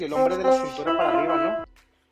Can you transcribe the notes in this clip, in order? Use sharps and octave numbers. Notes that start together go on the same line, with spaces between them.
C4
C4
E4
F4
E4
F4
E4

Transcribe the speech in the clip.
y el hombre de la cintura para arriba, ¿no?